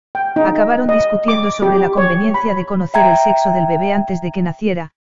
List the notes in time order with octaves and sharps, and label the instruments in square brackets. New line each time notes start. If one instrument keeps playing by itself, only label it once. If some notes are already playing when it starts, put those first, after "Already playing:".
[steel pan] G5
D#4
D#5
D6
G4
C#5
B5
[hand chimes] E5 G5 A#5 G#6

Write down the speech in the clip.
Acabaron discutiendo sobre la conveniencia de conocer el sexo del bebé antes de que naciera,